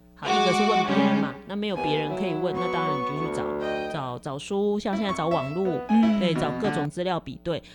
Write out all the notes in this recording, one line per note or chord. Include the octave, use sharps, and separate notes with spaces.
G#3 F#4 D6
G3 G#3 C#4 G4
D#2 B3 G#5
F#3 E4
B3 C#6
D2
D#5 G5
E4
C#6
E5
B3
G#5
E4
B2
D3